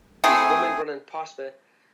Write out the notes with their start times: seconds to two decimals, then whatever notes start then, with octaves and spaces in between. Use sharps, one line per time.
0.24 A3 C4 E4 G#4